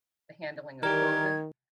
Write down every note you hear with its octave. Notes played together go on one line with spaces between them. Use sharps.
D#3 E3 G3 G4 A#4 G#6